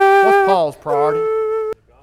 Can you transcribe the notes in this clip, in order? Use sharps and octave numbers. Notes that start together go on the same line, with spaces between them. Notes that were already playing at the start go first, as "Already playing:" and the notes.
Already playing: G4
B4
A4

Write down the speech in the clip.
What's Paul's priority?